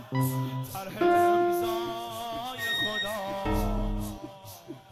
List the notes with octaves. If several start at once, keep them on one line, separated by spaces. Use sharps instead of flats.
C3 B5
F4
A#6
D#1 G#2 D#4 A4